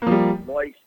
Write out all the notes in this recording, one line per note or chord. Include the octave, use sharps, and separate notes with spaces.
F3 G3 A#3